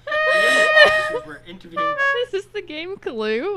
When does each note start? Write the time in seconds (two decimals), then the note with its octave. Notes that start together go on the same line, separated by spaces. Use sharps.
0.12 D#5
1.77 D5
1.98 C#5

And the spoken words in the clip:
The officers were interviewing Is this the game Clue?